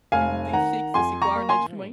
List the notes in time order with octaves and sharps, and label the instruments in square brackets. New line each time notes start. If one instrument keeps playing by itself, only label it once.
[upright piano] F1 F5 G#5
D#3 F#5 A#5
F2 G#5 C6
A#5 C#6
A#3
G#5 C6